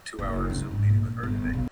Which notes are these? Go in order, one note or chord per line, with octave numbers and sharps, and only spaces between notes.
F#1
D4
G#2
A#1
G1
B1 C#3